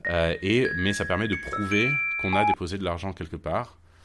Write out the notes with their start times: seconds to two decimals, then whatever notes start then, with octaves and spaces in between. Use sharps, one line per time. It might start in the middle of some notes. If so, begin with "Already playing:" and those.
0.05 A#6
0.65 G#6
1.33 C#7
1.53 E6
1.72 D7
2.33 G#5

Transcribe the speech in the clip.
et mais ça permet de prouver qu'on a déposé de l'argent quelque part